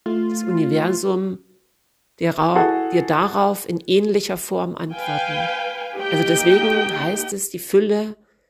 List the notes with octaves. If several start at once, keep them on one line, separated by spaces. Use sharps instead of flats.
A3 F4
E4 F#4 G#4 A4 F#5
B4 F5 G5 G#5
A#3 D#4 G4 G5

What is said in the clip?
das Universum dir, dir darauf in ähnlicher Form antworten. Also deswegen heißt es, die Fülle